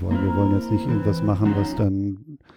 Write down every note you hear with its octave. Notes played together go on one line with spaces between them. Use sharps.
A#3 C4 E4 A#4
E3 C4
F#3 C4 C#4 D#4 F4 G#4